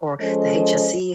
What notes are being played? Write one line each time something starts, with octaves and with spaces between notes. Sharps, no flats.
F3 G#3 C#4 A4 C5 D#5